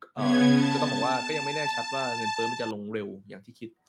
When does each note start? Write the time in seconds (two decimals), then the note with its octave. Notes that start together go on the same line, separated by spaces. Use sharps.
0.16 C#3 B3 G#6
0.54 A5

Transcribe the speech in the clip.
ก็ต้องบอกว่าก็ยังไม่แน่ชัดว่าเงินเฟ้อมันจะลงเร็วอย่างที่คิด